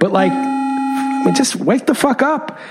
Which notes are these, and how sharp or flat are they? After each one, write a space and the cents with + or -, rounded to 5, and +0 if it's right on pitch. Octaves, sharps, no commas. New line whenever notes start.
C4 +30 G#5 -5